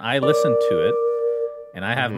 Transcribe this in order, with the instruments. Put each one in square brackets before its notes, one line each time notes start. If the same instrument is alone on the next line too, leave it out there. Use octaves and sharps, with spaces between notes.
[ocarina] A#4 [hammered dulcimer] D5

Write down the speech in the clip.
I listen to it and I have mm-hmm.